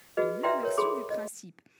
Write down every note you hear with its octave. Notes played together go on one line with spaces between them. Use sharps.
F#4 G#4 B4 D#5
B4 D5 E5 G5 A#5 C6
A#4 C#5
G#4 A4 B5 C6 D6
D#5